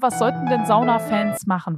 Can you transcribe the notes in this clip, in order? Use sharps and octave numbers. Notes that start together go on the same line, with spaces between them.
E3 F#5
E3
G#5
E3
A3 E5
D4
E5
D5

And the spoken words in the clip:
Was sollten denn Saunafans machen?